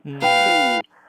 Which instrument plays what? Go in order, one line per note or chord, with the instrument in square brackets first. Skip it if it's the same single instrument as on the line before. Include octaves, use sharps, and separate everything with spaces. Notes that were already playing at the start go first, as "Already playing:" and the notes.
[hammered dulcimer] B4 G5 [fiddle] F5